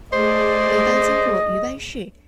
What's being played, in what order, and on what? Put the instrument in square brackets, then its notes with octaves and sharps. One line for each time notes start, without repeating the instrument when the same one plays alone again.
[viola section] A3 G#4 D5 [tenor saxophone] C5 [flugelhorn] D#5